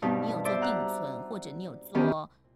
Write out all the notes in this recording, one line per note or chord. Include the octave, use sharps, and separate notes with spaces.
G2 B2 C4 D#4
C5 D5 E5
F#5 A#5 F#6
D#3 B3 C#4 D4 G4